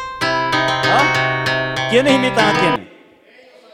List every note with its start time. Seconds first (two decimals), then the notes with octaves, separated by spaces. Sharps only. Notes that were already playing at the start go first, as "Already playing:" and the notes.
Already playing: C5
0.21 C3 E4
0.52 C3 D#4
0.68 C4
0.83 C3 D#4
0.99 F#4
1.14 C3
1.46 C3
1.76 C3
2.08 G3
2.38 D#3 E4
2.55 B3